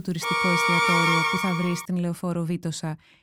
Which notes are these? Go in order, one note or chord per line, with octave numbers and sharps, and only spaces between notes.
A#4 C#6 D6